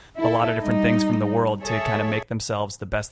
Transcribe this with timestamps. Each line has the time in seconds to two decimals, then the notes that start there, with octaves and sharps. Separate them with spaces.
0.17 E4 A4
0.62 G3 D#4
1.61 G#4 A4 C#5 E5